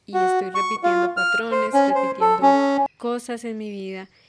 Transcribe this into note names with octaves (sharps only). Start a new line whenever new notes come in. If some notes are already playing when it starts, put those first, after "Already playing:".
F#4
C#6
F4
F6
C5
C#4
C5
A4
C#4